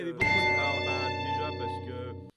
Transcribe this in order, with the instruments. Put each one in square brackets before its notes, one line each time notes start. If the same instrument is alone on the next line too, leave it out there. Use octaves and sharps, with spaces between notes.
[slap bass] F#2 B2 [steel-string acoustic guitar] D4 F#4 [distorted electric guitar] A5 [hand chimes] C7